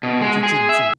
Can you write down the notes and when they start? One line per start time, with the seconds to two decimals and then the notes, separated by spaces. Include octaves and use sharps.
0.03 B2
0.22 G#3
0.43 G#4
0.69 E5